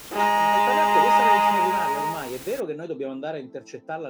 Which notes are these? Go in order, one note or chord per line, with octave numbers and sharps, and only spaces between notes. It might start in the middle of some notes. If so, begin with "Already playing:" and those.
G#3 A#5